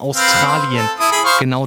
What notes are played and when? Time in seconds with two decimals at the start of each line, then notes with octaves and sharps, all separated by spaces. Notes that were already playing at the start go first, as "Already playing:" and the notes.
0.15 C4 B4 F5
0.47 C5
0.74 A4
1.00 E4 D#6
1.12 G#4 B5
1.25 C5 F5 C#6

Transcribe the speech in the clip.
Australien. Genau